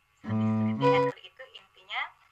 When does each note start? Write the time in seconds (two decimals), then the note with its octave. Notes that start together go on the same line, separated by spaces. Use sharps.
0.25 A2
0.79 C#3 B4